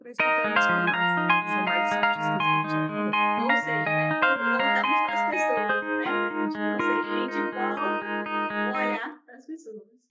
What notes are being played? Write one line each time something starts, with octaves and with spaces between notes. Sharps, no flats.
D#4 A#4 D#5
G#3
C5 F5
F3
G#5
F3 F5 A#5
D#4
G#5 C6
G#3
D#4 F5 A#5
G#3
F5 A#5
D#3
D#3 G#5 C6
D#4
G#3
D#4 G#5 C6
A#3
F5 A#5
D#3
D#3 D#5 G#5
D#4
C5 F5
A#3
G#3 F5 A#5
D#4 G#5 C6
G#3 F5 A#5
D#4 D#5 G#5
G#3
G#4 C5
D#4
G#3 F4 A#4
D#4
G#3
D#4 F4 A#4
G#3
D#4
G#3
D#4
G#3
D#4
G#3
D#4